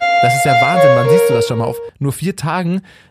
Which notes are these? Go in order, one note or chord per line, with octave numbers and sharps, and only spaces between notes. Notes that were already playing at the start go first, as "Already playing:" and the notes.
Already playing: F5
F5
C#5
A#4